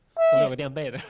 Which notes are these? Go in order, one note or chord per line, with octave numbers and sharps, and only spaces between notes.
E5